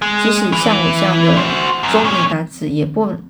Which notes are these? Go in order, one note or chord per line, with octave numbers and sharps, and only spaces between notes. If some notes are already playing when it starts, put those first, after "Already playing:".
G#3
E3
F#4 C5
F#2
A#2 C#4